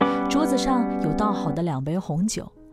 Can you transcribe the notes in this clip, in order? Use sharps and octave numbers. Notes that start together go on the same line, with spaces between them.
G3 B3 C#4 B4 D6